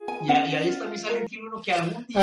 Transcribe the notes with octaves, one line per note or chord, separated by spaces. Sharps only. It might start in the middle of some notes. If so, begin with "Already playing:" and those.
Already playing: F4 G#4
G#5
C#4 F#5
F4
A#4